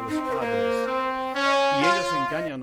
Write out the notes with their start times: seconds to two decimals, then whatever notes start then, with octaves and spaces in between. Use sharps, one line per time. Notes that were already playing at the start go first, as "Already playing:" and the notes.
Already playing: C4
0.09 D#4
0.25 C5
0.32 A#4
0.40 A#3 C5
0.87 C4
1.34 C#4 C#5
1.45 D#5
1.53 C#5
1.81 F4 C#5
2.28 F5
2.32 D#5